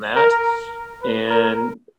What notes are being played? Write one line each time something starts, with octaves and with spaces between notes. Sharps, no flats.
A#4
B4
A#4